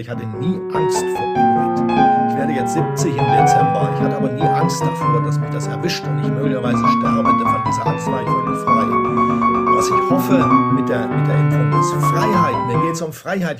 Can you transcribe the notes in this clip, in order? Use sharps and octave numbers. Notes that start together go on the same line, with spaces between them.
A2
F#3
F#3
F#3 A#5
F#3 A5
F#3 G#5
A#2 G5
F3
A#2
G#5
G#3 G5
A#2
A#2
G3
C#3
C#3
C#3 G#5
G5
E3 F#5
G5
E3
C#3
G#3
G#3
C#3 G5
E3 B5
E3 A#5
D3 C6
D3
D3
G3
G3
D3
G#3
G#3
A#2
D6
A#2 C#6
A#2 D6
A#2 C#6
A2 C#6
A2 B5
E3 A5
G#3 A#5
E3 C6
G#3 D6
A#2 C#6
D6
F#3 C#6
A#2 D6
C#6
A#2 D6
C#6
F#3
D6
F#3 C#6
D6
G3 C#6
B2
B2
D6
B2 C#6
B2
G3
D3
D3
D3
F3 C6
D3
C#6
F3
B5
A2 C6
G3 B5
E3 C6